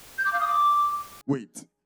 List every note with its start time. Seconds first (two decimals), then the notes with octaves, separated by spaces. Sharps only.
0.18 G6
0.26 D6
0.33 F5
0.40 D#6
0.48 D6